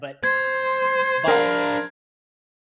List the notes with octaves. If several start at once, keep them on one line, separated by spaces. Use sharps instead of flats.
C5 G#6
D4 A#4 F5